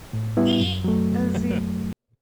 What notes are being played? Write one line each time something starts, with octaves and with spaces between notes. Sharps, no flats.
A2
G3 B3 E4
F#2
F#3 A3